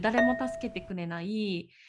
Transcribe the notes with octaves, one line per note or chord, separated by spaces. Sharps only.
E5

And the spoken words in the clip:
誰も助けてくれない。